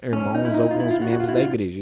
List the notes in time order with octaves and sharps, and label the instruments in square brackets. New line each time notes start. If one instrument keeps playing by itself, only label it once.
[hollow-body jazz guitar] C#4
D#4
E4
D#4
F4
E4
F4
F#4
F#4
F4
E4
F4